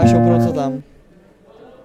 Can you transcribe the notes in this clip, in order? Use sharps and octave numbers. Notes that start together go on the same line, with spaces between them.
A#2
C4